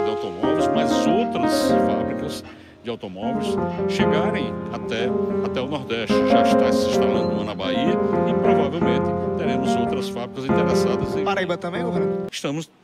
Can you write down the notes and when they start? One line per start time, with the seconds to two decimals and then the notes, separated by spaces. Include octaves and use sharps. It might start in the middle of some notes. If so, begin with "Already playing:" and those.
Already playing: F4 G#4
0.43 D#4 G4
0.59 C#4 F4
0.75 A#3 C#4
0.90 C4 D#4
1.06 G3 A#3
1.35 F4
1.43 D#4
1.52 C#4
1.60 C4
1.69 G3 A#3
3.22 A#3
3.34 G#3
3.46 G3
3.58 F3
3.78 G3
3.99 F3 G#3
4.83 G3
4.99 G3 A#3
5.08 G#3
5.15 G3
5.30 G3
6.09 G#3 C4
6.20 C4
6.30 A#3 C#4
6.51 G#3 C4
6.72 G#3 C4
6.93 G3 A#3
7.14 F3 G#3
7.63 C4
7.74 A#3
7.86 G#3
7.98 G3
8.13 F3
8.29 G3
8.44 G3 A#3
8.81 F3 G#3
9.03 F3
9.23 G3
9.44 G3 A#3
9.65 G3 A#3
9.87 G3
10.49 F3 G#3
10.70 G3
10.91 F3
11.12 G3
11.75 F3
11.95 G3